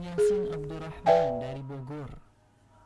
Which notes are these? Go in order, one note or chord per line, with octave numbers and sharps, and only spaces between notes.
G#4
B4 D5 E5 G5 G#5